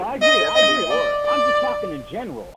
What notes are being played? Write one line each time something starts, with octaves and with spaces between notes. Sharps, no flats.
D#5
D#5
D5
D5